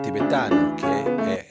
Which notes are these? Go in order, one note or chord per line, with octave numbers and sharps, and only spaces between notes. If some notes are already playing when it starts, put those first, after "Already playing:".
Already playing: C#3
D2 D4
E3 D4
C#3 C#4
B3
A3